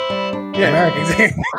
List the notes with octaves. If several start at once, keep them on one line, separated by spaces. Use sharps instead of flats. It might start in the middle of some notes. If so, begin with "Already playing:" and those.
Already playing: E4 C5
G3
D4
G3 E4
C5
G3